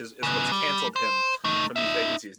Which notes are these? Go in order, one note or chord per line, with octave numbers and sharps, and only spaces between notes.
C#3 B3
G3
C5
A3 D#4
D#4 E5